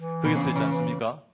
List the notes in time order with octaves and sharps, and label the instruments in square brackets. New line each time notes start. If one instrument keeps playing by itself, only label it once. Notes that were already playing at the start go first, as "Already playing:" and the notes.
Already playing: [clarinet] E3
[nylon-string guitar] B2
C#3
B2
C#3
[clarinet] E3